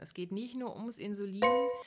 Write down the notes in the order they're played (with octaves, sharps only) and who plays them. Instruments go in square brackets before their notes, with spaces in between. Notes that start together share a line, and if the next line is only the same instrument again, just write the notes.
[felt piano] B4 [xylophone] F5 C6 C#7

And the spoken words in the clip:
Es geht nicht nur ums Insulin,